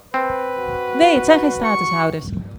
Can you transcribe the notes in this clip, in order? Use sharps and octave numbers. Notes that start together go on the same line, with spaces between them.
C4 B4
F#4
C#6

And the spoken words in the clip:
Nee, het zijn geen statushouders.